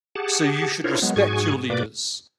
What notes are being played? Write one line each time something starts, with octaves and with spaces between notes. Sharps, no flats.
G4 G#4 F#5 A5
D4 E4 F4 A#4 C5 C#5
F#3 G#3 B3
G#2 F#4 G#4 G#5 C#6
B2 A#3 B4 D5 D6